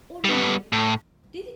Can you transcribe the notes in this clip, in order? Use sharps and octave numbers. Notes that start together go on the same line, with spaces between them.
G3 B3
A2